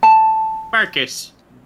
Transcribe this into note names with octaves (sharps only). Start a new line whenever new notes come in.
A5